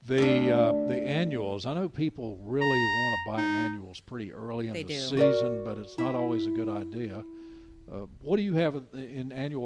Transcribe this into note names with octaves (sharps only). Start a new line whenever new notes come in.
D2 D4
A#5
D#4
F#4 A#4 D5
E4